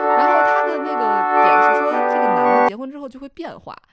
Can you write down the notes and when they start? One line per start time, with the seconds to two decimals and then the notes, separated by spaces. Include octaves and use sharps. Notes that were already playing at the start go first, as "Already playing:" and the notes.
Already playing: D4 F#4 A4
0.09 A#5
0.27 D6
0.82 D4 F#4 A4
1.36 D6
1.44 D#6
1.51 D6
1.91 B3 D4 G4
2.45 C#6